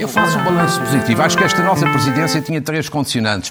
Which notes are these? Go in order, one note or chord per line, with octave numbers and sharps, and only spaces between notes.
A3 C5
A4
F3
G4
A3
F3
C5
G3 A4
D3
A4
C4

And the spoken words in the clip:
Eu faço um balanço positivo. Acho que esta nossa presidência tinha três condicionantes.